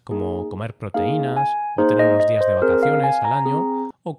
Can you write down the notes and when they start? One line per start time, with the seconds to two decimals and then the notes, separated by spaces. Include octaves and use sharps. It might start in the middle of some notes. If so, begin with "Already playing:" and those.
0.11 A#3 D#4 G#4
0.94 A#3 D#4 G#4 F5
1.37 G#5
1.78 A#3 D#4 G#4 C5
1.99 D#5
2.20 D#5
2.41 C5
2.62 C4 G#4 A#4
2.83 F5
3.04 G#5
3.25 A#5
3.46 C4 G#4